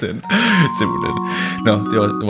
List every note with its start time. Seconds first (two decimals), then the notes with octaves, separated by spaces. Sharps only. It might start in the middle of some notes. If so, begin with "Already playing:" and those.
0.23 F#3 A#5
0.51 A#3 C6
0.77 F4 C#6
1.05 F#3
1.32 C4
1.59 D#4
1.86 F#4 D#6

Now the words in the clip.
den. Simpelthen. Nå, det var, det var